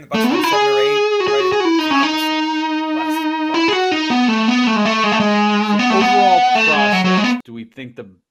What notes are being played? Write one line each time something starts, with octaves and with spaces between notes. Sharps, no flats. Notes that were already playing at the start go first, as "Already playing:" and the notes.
A3
B3
F#4
D#4
E4
G#4
F#4
G#4
F#4
G#4
F#4
E4
D#4
C#4
D#4
E4
G#4
F#4
D#4
B3
A3
B3
A3
G#3
A3
G#3
A3
G#3
B3
A3
B3
A3
G#3
F#3
F#3
G#3
B3